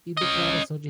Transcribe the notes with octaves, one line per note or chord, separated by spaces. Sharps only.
C#4 D#5